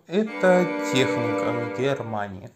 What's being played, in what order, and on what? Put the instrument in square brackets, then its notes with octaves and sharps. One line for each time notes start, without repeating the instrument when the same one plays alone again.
[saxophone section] G3 A#3 [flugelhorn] D4 [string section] B4 D6 C#7